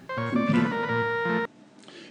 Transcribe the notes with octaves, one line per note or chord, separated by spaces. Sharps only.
C5
A#2 C#5
D5
F3 A3 B4
B4
A#4
B4
A#2 A#4
F3 A3